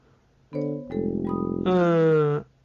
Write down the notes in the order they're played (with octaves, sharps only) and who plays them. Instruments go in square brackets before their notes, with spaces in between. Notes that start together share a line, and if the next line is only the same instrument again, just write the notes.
[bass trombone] D3 [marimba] B3 C5 C#5
[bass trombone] F1 [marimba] G3 G#3 A4
[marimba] G3 B5 D#6
E4 F#6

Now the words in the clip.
嗯，